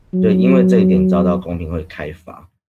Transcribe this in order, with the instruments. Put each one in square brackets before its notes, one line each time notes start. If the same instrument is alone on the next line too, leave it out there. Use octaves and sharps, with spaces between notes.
[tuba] F#3